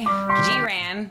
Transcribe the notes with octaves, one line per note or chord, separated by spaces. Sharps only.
G3 D6
G4 C6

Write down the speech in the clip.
the, with the, G Ran,